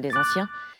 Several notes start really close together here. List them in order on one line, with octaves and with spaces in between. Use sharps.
A6 D6 F#6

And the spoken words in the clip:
des anciens.